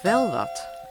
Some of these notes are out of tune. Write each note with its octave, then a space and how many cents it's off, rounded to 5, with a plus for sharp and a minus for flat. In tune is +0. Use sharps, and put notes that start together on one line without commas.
F5 -40